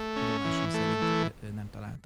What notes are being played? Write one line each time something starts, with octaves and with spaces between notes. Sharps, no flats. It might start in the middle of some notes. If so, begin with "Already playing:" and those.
Already playing: A3
C#4
E3
A3
E3